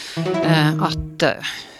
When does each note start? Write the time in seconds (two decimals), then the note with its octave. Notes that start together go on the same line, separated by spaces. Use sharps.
0.17 E3
0.25 F#3
0.34 E4
0.43 D#3